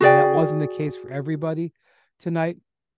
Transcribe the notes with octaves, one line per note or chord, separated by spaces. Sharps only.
F#4 G#4 D5 G5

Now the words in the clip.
Now that wasn't the case for everybody tonight